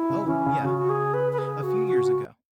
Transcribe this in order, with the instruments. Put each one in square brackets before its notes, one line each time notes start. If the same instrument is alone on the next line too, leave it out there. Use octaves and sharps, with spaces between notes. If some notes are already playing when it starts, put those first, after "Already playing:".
Already playing: [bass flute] E4
[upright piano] C#3
[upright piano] E3 [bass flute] C#4
[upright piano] C#3
[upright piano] C#3 [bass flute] F#4
[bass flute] F#4
G#4
B4
B4
G#4
F#4
F#4
F#4